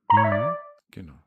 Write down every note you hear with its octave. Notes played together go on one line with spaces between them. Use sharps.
A#5
C#5
E5
D5